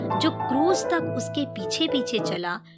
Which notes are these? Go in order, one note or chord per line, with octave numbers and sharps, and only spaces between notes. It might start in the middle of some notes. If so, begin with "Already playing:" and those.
Already playing: A2 E3 G3 B3 D#4
A5 C6
F#5 A5
A5
E5 G5
A4 C5
B4
A2 E3 B3 E4
A4
B4
E3 A3 D#4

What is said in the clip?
जो क्रूज तक उसके पीछे पीछे चला